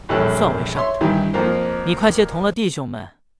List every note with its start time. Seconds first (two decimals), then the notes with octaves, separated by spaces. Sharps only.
0.09 A#1 E2 G3 A4 C#5 F#6
0.75 C#5 E5 C6
1.01 G2 D#3 E3 G3
1.33 F2 F3 A#3 C5